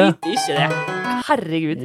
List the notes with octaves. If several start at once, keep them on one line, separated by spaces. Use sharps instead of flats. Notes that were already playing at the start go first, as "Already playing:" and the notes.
G#5
G5
D#3
B4
F#3
B3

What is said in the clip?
Han heter ikke det. Herregud.